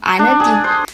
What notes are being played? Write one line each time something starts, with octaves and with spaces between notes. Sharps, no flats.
D4
G#4
C5